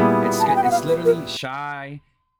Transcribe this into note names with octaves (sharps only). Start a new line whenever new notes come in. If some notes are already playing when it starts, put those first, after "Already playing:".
Already playing: A#2 G3 B3 E4 G#4
A5
G#5
G5
F#5
F5
B4
A#4